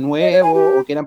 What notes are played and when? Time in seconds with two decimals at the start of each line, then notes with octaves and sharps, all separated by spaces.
0.20 D#5
0.32 C#5
0.43 G#5
0.54 G4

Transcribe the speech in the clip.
nuevo o quieran